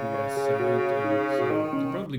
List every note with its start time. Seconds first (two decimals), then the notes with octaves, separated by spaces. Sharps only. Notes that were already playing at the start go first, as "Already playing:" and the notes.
Already playing: C#3
0.14 C#5
0.37 G#4
0.60 F#4
1.05 D#4
1.39 F#4
1.50 D#3 D#4
1.73 C#4